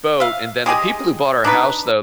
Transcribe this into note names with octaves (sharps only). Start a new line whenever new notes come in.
E5 F5
G#3 G4 G#4 D#5
D4 D#4 B4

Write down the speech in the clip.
boat. And then the people who bought our house, though,